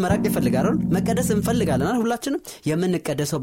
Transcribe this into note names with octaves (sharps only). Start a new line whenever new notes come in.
E1 F#3 A#3 D4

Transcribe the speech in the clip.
መራቅ ይፈልጋል መቀደስ እንፈልጋለን ሁላችንም የምንቀደሰው